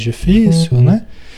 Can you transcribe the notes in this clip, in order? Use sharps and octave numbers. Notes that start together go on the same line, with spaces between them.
F1
E3
B2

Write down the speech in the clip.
difícil, né?